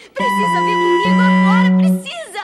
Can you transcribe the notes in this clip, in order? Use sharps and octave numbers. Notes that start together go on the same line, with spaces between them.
G3 B5
F3
F#3